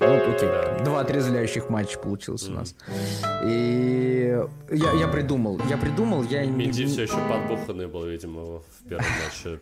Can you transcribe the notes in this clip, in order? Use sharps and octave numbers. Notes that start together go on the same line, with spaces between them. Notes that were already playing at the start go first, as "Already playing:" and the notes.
F#4 G#4 C5 C#5 E5
G#2 E3 G3
D3 E5
E2 A2 C#3 D5 C#6
D2 A#2 A#3 C4 C6
D#3 G#3 A3 B3 G4 B5 D#6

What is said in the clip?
Ну, окей, да. там, два отрезвляющих матча получилось mm-hmm. у нас. И я, я придумал, я придумал, я... Минди не... все еще подбуханный был, видимо, в первом матче.